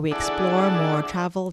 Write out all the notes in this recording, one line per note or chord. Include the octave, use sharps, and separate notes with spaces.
D4 E4 G#4 A4 D5 F#5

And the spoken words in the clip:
we explore more travel